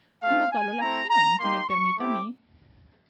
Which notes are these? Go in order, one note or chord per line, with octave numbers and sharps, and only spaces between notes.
A3 C4 F4 F5
G#5
A3 C4 E4 A#5
A#5
A#3 D#4 G4 C6
C#6
A3 C4 E4 G4 D6